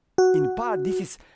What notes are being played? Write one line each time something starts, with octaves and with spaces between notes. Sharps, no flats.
F#4